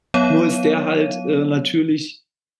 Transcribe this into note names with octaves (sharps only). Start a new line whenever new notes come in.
F#3 B3 C#5 F5 D#7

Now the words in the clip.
Nur ist der halt äh, natürlich